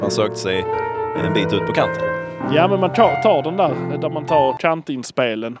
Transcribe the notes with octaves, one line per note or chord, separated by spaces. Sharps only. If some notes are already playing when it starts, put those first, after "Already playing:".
Already playing: A#2 F#3 A3
A4
A4
A#4
A4
G#2 E3 A3 A#4
B4
A#4
C5
C5
C3 D#3 G3
F#5
F5
C3 F3 A3
A5